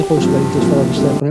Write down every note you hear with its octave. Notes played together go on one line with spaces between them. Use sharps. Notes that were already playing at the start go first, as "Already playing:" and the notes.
Already playing: G4
G2 F3
C2 A#2 F3
D3 G3